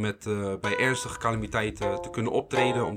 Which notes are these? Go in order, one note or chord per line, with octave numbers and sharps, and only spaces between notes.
B4
F3
F3 G#3 A#4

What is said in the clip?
met, eh, bij ernstige calamiteiten te kunnen optreden, om